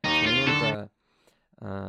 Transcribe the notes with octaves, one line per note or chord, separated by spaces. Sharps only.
D#2 D#4
F4
D3 A4